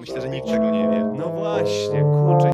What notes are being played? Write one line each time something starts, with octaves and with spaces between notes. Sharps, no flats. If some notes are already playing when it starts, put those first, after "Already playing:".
C2
E3 A3
G#2
E3
G#2
D3
F3